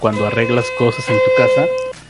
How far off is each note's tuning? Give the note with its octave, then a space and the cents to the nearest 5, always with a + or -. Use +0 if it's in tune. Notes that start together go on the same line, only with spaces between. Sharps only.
C5 -35
C5 -25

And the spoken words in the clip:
cuando arreglas cosas en tu casa.